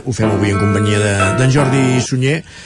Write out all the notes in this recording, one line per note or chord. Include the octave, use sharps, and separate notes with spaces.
E2 A2 F3
A3
D#4 F4 F#4 A#4 C5 E5
G#2 C3 F3 F#3 G#3 A3